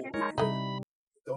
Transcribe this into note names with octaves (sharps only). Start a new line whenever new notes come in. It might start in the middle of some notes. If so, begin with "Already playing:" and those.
G#3 D#4 A#4 C#5
C3 E3 G3 D#4 B5